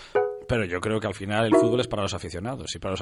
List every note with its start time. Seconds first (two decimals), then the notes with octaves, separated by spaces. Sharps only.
0.15 G#4 B4 F#5
1.52 D#4 E4 F#4 A#4 E5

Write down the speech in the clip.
Pero yo creo que al final el fútbol es para los aficionados y para los